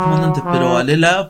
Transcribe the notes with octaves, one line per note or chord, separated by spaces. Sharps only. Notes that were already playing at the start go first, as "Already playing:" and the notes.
Already playing: F#3
F3